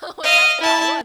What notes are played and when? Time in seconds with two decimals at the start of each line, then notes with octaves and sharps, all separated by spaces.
0.24 D#5 F5
0.61 E4 A5